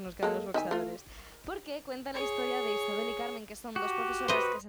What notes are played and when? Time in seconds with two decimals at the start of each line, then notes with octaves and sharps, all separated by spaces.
0.23 G#3 A#3 A4
0.54 D#3 E5 G#5
0.71 A3 F4
2.14 G#4 C#5
3.76 F#4 G4
4.28 B4 C5 D#5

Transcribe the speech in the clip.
nos quedan los boxeadores. Porque cuenta la historia de Isabel y Carmen, que son dos profesoras que se